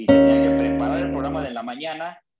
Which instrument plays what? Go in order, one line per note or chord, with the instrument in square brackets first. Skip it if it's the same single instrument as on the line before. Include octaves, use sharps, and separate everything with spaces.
[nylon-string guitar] D#2 C#4